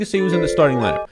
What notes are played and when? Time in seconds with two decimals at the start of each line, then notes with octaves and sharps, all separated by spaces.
0.16 D4 A4 B5
0.32 F4 A4 B4 C5 D5
0.59 F4 G4 A#4 C#5 G#5 D6
0.80 G4 A4 D#5 G#5 D6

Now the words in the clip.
to see who's in the starting lineup.